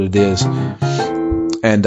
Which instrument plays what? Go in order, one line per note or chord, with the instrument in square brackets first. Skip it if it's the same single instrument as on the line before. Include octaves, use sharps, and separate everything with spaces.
[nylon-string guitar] B2 F5
[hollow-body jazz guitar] C3 E3
[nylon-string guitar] G2 G#3 A5
[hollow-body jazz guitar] C#3 [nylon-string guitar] D#4 F4
[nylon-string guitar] E2 C4 [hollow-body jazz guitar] A4 G5